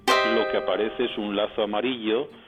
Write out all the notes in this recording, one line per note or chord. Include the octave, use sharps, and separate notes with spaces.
G4 C5 D#5 E5